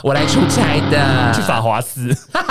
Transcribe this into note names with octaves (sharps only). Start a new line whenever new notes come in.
G2 C#3 C#4 D#4 C5